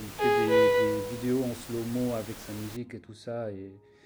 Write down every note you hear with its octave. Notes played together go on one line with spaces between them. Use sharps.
G#4
B4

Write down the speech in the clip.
Il fait des, des vidéos en slow mo avec sa musique et tout ça et